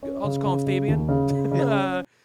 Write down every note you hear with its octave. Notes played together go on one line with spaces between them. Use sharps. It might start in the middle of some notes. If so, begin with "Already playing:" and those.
C#4
C#3
C#3
C#3
D#2
C#3
C#3
C#3
C#4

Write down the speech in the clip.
I'll just call him Fabian. uh,